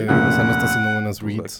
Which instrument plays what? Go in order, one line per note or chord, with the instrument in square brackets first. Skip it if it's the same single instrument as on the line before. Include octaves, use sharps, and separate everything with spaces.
[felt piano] F1 A#2 C#3 [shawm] F#5